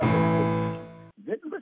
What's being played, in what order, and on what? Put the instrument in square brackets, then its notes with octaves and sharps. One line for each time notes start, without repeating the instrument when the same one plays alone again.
[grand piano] A1 A2 E3